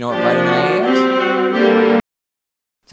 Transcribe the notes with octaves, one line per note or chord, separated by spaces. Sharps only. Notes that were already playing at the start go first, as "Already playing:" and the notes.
F3 A#3 D4 G4
F#4
G3 C4 G4
F#4
D3 G3 A#3 G4